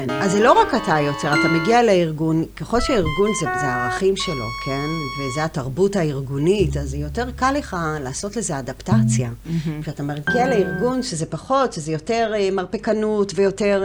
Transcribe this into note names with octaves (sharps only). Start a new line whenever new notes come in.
D#4 G#4 F5
G4 G5
C#5 A5 B5
E4 D5 F6 C7
E5
C6
C6
F#4
C#6
C#2
B2 A3
E2 F#3 G6